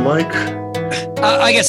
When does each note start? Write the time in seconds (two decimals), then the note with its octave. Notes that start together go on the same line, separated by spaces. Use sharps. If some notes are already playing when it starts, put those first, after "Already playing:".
Already playing: G#2 E3 F#4 G#4 B4
0.20 E4
0.33 G#2
0.47 B3
0.74 E3 B3
1.16 G#2 C#4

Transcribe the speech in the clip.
mic? I guess